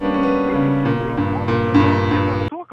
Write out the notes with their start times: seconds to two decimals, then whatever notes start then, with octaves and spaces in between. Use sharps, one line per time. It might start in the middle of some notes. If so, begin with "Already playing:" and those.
Already playing: G3 A#3 B3 C#4 D4
0.14 C#4
0.23 B3
0.54 C#3
0.85 A#2
1.17 G2
1.48 A#2
1.74 G2
1.80 A#2
2.11 G2